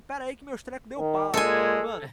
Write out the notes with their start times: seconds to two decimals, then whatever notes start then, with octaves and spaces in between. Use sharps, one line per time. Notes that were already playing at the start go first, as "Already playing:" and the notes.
0.99 D#3
1.34 A#2 G#3 A4 G#5